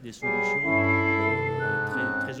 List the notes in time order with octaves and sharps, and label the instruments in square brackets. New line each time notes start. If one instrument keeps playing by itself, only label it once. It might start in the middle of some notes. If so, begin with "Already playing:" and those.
[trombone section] B2 F#3 G3 [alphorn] G#4 [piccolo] C7
[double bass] G2 C#4 [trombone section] E4 [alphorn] A4
[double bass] C3
[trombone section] G#2 [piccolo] F#6
[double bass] C4 C#4 [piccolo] F#6